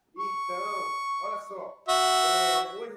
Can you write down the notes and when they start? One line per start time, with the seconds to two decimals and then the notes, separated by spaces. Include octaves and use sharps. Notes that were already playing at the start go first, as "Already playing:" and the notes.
0.19 C#6
1.88 F#4 E5